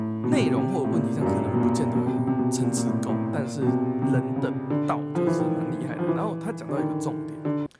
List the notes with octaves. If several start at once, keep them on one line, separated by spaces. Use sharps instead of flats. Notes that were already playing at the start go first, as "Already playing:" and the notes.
Already playing: A2
B2
C3
B2
C3
A2
A#2
F#2
G2
B2
A#2
B2
C3
B2
C3
B2
A#2
A#2
A2
A2
A#2
B2
C3
C3
C#3
D3
F3
E3
D#3
F3
E3
D3
D#3
D3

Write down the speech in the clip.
内容或者问题上可能不见得层次够，但是人的道就是蛮厉害的。然后他讲到一个重点，